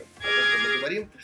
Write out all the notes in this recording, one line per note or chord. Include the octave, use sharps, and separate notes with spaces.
G#4 D6 F6 G#6 A#6